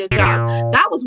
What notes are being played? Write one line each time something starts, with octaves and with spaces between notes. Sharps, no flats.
B2
G2
A#2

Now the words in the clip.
a job. That was